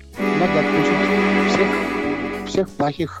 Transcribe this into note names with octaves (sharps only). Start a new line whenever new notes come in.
G3 B3 D4 E4 F#4 G#4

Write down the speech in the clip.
надо отключить всех, всех плохих,